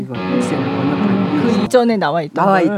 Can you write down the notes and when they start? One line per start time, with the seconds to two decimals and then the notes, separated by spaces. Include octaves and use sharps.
0.16 F#3 C#4
0.29 B3
0.41 A2 A3 C#4
0.70 F#3
0.97 A2
1.24 F#3 A3
1.42 G#3 B3
1.51 A2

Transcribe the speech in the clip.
이걸 입센을 번역하기 음, 그 위해서 그 이전에 나와 있던 나와 거를.